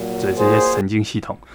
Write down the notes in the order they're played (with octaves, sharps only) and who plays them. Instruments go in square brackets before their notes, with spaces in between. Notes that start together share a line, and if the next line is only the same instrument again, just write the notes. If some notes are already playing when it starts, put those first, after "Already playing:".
Already playing: [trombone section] A#2 F#3
G#4 C5